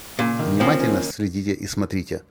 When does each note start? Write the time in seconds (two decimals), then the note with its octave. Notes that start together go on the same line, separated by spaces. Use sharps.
0.19 A#2 C#3
0.39 D#3
0.60 F3 A#3 C4 C#4
0.80 A#3 C#4